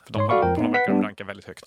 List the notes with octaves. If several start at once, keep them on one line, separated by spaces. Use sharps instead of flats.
G#2 C#5 C6
F#4 A4 D5 F5 B5 C#6
F2 F3 A#4 G5
B3 D#4
B4 F#5 B6
G3 B3 D4